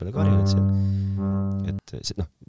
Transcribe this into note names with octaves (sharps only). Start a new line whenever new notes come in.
G2
G2